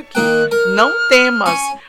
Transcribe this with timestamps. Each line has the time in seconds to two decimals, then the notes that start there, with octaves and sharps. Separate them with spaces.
0.15 D#3 A#3 G5 F#6
0.51 A#4 F6
1.46 C#4 G#5 C#6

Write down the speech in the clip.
aqui. Não temas,